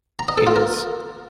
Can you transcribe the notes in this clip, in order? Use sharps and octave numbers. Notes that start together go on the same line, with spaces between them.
A#5
D#5
A4
F4
A#4